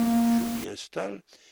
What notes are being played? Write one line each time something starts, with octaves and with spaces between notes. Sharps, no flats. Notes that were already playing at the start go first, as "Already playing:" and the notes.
Already playing: A#3